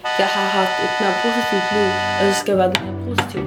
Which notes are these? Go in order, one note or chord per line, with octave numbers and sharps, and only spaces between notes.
D#5 F#5 A5 B5